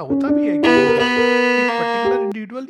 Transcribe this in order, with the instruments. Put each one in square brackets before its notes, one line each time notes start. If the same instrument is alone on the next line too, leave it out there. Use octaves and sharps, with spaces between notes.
[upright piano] C#4
D4
[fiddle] B3 [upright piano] E4
[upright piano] G4
A#4
[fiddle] B3 [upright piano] B4
[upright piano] A#4
[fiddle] A#3
[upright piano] G4